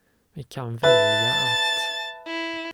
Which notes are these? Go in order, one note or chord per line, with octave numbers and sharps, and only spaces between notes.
B4 E5 A5 A6
E4